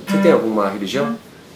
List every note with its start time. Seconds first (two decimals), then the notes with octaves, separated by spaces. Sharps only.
0.08 G3
0.93 G3
1.00 A#3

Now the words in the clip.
Você tem alguma religião?